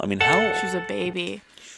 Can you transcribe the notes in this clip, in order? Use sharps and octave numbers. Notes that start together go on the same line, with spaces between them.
A4 F#5 A5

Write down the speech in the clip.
I mean, how? She was a baby.